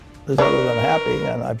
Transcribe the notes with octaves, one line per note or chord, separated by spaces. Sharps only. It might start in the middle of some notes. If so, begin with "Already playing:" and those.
D4 A#4 B4 C#6